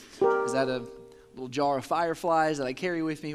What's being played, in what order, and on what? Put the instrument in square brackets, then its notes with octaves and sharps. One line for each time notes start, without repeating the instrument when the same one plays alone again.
[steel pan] G4 A#4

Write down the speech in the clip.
Is that a little jar of fireflies that I carry with me?